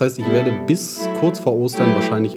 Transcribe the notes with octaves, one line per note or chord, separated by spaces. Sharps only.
C3 G3 B3 E4 A4
F#3 A3 E4
F#3 A3 E4 G4 B4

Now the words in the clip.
heißt, ich werde bis kurz vor Ostern wahrscheinlich